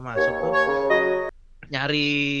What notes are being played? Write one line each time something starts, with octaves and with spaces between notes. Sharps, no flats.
D#2 C#5
D#2
C#5
C#3
F#3 D#5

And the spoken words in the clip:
masuk tuh nyari